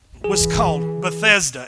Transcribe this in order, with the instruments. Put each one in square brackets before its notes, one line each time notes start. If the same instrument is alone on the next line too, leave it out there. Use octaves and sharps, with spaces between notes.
[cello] E3 [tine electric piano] G#4